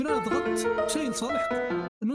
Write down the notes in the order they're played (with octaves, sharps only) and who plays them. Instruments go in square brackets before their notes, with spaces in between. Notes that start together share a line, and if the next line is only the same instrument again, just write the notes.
[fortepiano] A4
F4
A3
A#4
D#5
E5
B3
F3